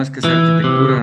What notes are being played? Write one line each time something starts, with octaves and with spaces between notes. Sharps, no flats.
E3
C3